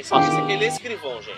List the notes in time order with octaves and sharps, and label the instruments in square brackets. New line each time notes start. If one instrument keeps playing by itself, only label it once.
[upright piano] D#3 B3 D4 F4 G#4 [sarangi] G4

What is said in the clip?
Esse, esse aqui ele é escrivão, gente.